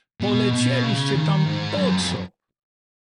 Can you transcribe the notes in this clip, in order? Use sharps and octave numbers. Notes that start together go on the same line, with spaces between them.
B2
B2
C#3
D#3
G#2
F#2
F2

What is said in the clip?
polecieliście tam po co?